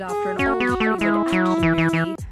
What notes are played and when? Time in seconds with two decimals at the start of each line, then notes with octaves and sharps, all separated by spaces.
0.08 G#4
0.39 C#4 F#4
0.60 B3
0.80 A3
1.01 G#3 E4
1.33 F#3
1.63 E3
1.78 E3
1.93 E3